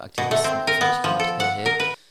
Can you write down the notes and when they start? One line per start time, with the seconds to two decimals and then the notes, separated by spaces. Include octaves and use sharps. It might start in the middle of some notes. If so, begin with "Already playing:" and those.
0.18 B2
0.31 A3
0.44 C4
0.67 A#4
0.81 B3
1.04 F3
1.19 A4
1.40 F#5
1.66 A#4
1.80 B4